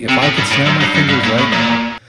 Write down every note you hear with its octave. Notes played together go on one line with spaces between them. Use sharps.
C3
A2
G2
A2
F#2
G2
F#2
G2
A#2
A2
A#2